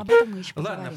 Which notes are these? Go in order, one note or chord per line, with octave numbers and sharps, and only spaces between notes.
A#4